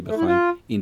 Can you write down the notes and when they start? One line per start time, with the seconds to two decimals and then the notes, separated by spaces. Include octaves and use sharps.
0.08 A3
0.17 E4
0.26 F4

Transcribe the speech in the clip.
بخوایم این